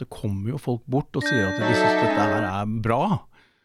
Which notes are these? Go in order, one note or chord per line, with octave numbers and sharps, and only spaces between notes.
D4 G6 A#6
F#3 D#4 A4 D5 E5
G#3 C#4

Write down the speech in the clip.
det kommer jo folk bort og sier at de syns dette her er bra.